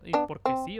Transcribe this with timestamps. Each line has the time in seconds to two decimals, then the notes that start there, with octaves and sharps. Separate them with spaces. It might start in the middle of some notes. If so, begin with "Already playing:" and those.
0.13 B3 D4
0.45 C4